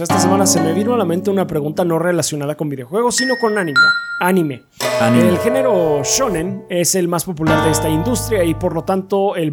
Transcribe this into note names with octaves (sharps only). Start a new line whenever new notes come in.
G#2 F#3 C#4 D4 F4 G4
F#4
A#6
F6
B2 A3 D#5
G#1 D#3 A3 A#3 D4